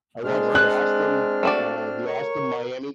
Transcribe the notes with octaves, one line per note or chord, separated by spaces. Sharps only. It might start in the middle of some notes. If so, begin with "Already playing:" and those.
G#3 C4 D4 F6
F#6
A3 F#4 D5
A#4 C#5 C#6